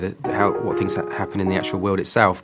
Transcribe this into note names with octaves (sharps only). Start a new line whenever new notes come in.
D#4 F#4
F4 G#4
F#4 A#4
F4 G#4
F4 G#4
D#4 F#4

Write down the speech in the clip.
the, the, how what things ha- happen in the actual world itself,